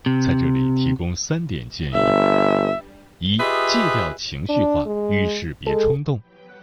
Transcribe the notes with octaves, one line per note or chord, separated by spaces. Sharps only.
C3
G1 E5
F4 G4 G#4 B4 D#5 E5
D4
G#3
G#3 A4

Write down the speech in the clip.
在这里提供三点建议：一、戒掉情绪化，遇事别冲动。